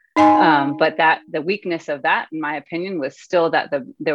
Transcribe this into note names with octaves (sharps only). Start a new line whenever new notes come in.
D#4 D#5 G#5 C6